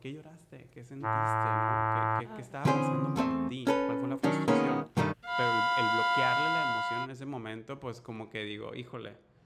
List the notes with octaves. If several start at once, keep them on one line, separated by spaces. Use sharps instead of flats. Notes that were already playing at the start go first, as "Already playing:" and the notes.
A2
D3 E3 C4 C#4 G#4 C5
E2 A3 C4 E5
C#4 A4 B4
D#3 F#3 C#4 D4
D#3 G#3 A#3 B3 C#4 D#4
G2 D#3 G3 A3 D#4
F5 B5